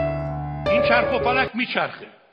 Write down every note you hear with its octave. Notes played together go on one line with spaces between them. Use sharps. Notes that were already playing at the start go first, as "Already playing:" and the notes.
Already playing: D2 D3 E5
D5
C#5
D5
C#5
G#4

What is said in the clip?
این چرخ و فلک میچرخه.